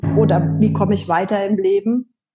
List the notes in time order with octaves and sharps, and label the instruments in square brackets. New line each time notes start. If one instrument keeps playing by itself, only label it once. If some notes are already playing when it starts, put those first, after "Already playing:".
[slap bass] G2 D#3 C#4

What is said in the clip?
oder wie komme ich weiter im Leben?